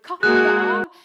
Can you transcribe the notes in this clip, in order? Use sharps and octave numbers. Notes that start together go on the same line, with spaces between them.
G#3 A#3 F#4 G#4 F#6